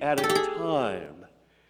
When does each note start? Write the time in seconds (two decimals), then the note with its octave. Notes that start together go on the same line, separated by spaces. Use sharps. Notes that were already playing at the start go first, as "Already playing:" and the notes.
0.18 G4
0.24 A4
0.29 G4
0.35 G#4